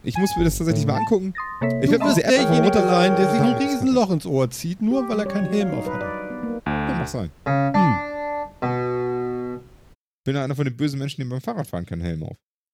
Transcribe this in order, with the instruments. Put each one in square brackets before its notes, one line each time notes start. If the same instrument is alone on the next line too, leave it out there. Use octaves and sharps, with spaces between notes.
[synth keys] G#5
G1
A2
A5
[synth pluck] C6 D#6 A6 A#6
C3 A#3 A4 C#5 E5 B6
D#5 E5 A5 B5 C6
[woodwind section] G#4 A#4 C#5 G5
[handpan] G4
G3
C#5
F#3
F5
D#4
B4
D5
B3
A#3
[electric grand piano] D2
[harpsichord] C#3
D4
B2